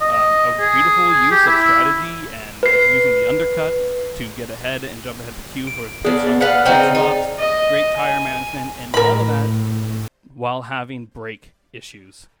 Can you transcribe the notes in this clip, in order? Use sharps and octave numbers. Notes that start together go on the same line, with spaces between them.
D#5
G#4
G4
E4
B4 C7
D7
C#3 B3 D4 G#4
D5
G#4 B4 F5 F#5
C#3 C4 D#4
D#4
D#5
G#5
A2 A#4 B5